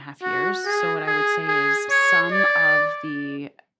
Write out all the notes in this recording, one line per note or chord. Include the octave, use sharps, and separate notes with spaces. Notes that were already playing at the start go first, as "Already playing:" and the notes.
F#4
G#4
G#4
G#4
C#5
D5